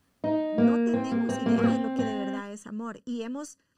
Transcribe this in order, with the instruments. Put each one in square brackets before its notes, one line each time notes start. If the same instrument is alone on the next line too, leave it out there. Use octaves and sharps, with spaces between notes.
[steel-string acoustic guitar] D#4
A#3
C4
A#3
C4
A#3
A#3
C4
C4